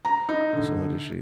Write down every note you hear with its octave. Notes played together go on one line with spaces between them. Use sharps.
A#5
D#4
D3